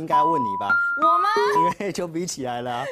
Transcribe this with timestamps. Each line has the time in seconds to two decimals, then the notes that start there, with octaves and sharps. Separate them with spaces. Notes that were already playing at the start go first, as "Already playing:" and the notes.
0.13 B5
0.70 F6
1.02 D#6
1.36 G#4
1.55 B5